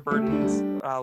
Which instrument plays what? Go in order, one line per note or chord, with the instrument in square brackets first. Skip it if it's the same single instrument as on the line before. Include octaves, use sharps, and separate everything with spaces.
[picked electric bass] A3 [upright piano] A4
[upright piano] G4
[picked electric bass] D2
[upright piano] D4
[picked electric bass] D2 [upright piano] G3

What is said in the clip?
Burden's uh,